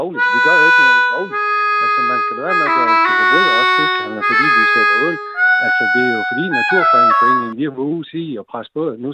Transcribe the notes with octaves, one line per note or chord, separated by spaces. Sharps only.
B4
G#4
G#4
E4
E4
F#4
G#4
A4
G#4
F#5
G#5
F#5
E5
C#5